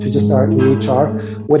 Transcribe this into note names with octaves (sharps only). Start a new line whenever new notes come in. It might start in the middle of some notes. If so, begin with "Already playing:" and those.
Already playing: G#2 G#3
G#2
E4
A3
A3